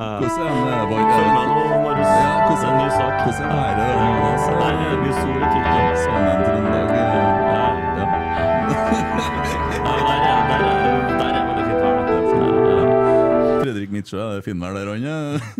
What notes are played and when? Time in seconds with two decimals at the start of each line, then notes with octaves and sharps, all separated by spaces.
0.22 E4 B5
0.47 D3
0.72 A4
0.97 A3 A5
1.21 A3
1.47 D3
1.70 D3 E5
1.89 A5
1.96 G2
2.08 A5
2.20 G1
2.26 B5
2.44 G3 B5
2.64 A5
2.70 G3
2.82 G5
2.95 G1
3.00 G5
3.18 D2 G5
3.44 D2
3.65 D2 G5
3.79 A5
3.93 G3 B5
4.17 D3
4.42 D3
4.67 E2
4.91 G3
5.16 E2
5.41 E2 A5
5.65 E2
5.78 B4
5.91 E2
6.15 D4 E5
6.40 G3
6.65 A2
6.89 D4 G5
7.08 A5
7.14 G3
7.26 A5
7.39 G3
7.45 B5
7.63 E2 A5
7.88 E2
8.00 G5
8.13 E2
8.37 E2 E5
8.61 A3
8.86 E2
9.11 D2 B5
9.36 D2
9.60 E1
9.85 D3 A5
9.95 B5
10.05 A5
10.10 D3
10.22 G5
10.35 D2
10.59 G3 G5
10.85 B3
11.09 E4
11.33 E4
11.59 E4
11.71 B4
11.83 B3
12.07 E4 A4
12.26 G4
12.32 B2
12.40 G4
12.45 E4
12.57 B2
12.63 G4
12.81 B2 E5
13.06 E4
13.18 D5
13.32 B2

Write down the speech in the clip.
Hvordan er eh, var- Følg med nå, Marius. Ja, det er en ny sak. Hvordan er været der, Jonas? Der er mye sol i Tyrkia. Ja, Savner en Trøndelag? eh, Ja, ja, ja. ja. Ja, der, er, det- veldig fint vær, da. Det er fint, ja, ja. Fredrik Mitsjø, er det finvær der han er?